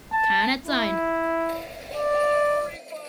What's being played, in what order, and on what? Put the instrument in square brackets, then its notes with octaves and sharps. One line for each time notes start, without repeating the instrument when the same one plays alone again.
[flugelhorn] A5
E4
D5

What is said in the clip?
Das kann ja nicht sein.